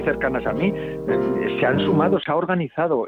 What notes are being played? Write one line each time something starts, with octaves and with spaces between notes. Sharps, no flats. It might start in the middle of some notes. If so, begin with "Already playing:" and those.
Already playing: A#1 A#2 G3 A#3
C3 D#3 G3 C4
C3 G3 A#3 F4
G2 D#3 G3